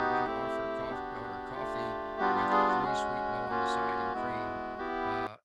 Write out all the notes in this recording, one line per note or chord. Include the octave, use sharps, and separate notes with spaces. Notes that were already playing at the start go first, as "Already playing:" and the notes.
Already playing: B3 D#4 F#4 G4
A3 C4 E4
B3 D4 F#4
A3 D4 F4
G3 B3 D4 F4 F#4
G4
G#4
F#4
G#3 C#4 F#4
A#3 C#4 F4
G#3 B3 E4
B3 E4 G4